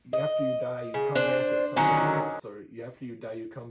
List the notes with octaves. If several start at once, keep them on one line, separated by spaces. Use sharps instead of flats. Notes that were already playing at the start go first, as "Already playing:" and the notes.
D#5
C#3
D4 C5
D3 D#3 F#3 C#4